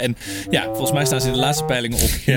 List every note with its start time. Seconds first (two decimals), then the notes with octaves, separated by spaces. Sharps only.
0.25 G2
0.44 G2
0.62 A2
0.81 A2
0.99 C3
1.18 C3
1.37 D3
1.55 D#3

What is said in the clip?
En ja, volgens mij staan ze in de laatste peilingen op Ja.